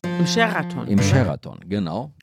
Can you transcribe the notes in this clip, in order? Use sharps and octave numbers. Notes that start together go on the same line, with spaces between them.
F3
G2